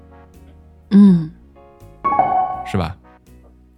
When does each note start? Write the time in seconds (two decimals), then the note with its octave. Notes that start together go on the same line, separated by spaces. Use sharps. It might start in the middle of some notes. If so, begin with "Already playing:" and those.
2.05 C#6
2.12 G#5
2.19 F#5